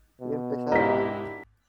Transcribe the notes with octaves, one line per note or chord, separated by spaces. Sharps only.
B2
G#2 D4 E4 G4 A#4 D#5 A#5 B6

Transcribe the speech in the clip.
iba a empezar a,